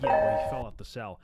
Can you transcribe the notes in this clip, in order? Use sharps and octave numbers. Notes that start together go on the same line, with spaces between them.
C#5 D#5 G5 A#5